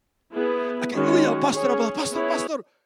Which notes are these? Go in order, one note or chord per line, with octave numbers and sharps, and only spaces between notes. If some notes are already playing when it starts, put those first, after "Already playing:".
B3 E4 G#4
D#3 G#3 C#4 F#4 C#5
C#4 G#4 C#5
B3 E4 G#4 C#5